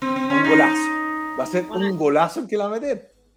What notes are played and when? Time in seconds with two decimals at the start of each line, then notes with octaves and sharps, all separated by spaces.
0.02 C4
0.16 C4
0.30 C#4
0.44 D#4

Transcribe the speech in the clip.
un golazo. Va a ser un golazo el que la va a meter.